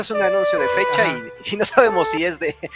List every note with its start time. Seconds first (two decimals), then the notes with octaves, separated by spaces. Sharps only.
0.14 D5
0.58 B4
1.87 A4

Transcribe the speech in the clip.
hacer un anuncio de fecha Ajá. y, y no sabemos si es de,